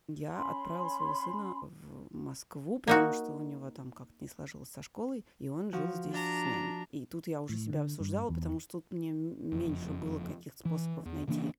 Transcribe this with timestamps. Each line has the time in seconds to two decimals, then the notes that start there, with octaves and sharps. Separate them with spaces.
0.35 C#4 B5 C6
2.88 A#3 D#4 F#4
5.73 F3 F#4
6.11 D4 A#5
6.45 A5
7.49 A2
7.70 D3
8.00 G2
8.29 E2
9.52 F#1 F2
10.65 E3
11.05 E2
11.28 C#3 E3 A#3 D4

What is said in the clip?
Я отправила своего сына в Москву, потому что у него там как-то не сложилось со школой, и он жил здесь с няней. И тут я уже себя осуждала, потому что тут мне меньше было каких-то способов найти